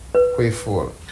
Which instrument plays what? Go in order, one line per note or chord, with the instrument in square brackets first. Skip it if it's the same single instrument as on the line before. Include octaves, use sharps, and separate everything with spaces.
[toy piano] B4